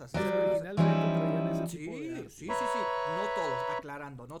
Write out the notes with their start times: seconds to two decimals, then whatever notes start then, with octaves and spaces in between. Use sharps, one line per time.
0.14 F#3 G3 D5
0.77 E3 F3 G3 C#4 D#4 E4
2.49 B4 C#5 E5 A#5 B5 C#6